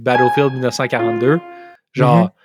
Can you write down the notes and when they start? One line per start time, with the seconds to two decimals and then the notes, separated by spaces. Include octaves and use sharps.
0.15 G#5
0.99 F4